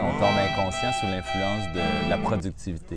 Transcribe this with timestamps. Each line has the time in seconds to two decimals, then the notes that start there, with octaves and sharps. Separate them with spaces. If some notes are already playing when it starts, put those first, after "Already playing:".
Already playing: E2 B2 G3 B3 E4
0.21 E5 G5
0.72 E5 G5
1.24 E5 G5
1.75 A2 E3 G3 E5 G5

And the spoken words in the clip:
On Ouais, tombe inconscient sous l'influence de, de la productivité.